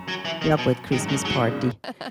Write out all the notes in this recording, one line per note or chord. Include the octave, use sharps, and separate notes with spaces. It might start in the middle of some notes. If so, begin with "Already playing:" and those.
Already playing: F#2
F#3
E3
D#3
B2
G#2 D#3
F#2
G#2 D#3
F#2
G#2 F#3
A#2
B2
C#3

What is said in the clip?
Ja gut, Christmas Party.